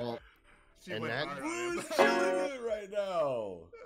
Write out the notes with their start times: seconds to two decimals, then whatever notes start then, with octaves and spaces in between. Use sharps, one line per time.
1.99 F#3 A#3 C4 C#4